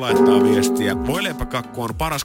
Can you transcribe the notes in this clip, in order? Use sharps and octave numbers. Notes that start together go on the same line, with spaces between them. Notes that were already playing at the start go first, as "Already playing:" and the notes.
G3 A#3 B3 G4 G#4